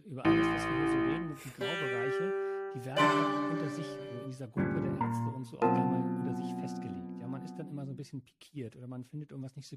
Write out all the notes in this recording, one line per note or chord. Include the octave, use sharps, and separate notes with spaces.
A1
G3
C#3 G3 D5
D2 G2 A#2 F3 G3 C#4
A#2 A#3 A#5
B2 F#3 C4 F4 A#4 A5